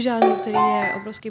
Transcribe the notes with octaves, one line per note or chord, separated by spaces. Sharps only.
F#4 G5
F#5 A5 C6
B6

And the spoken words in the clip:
žánru, který je obrovsky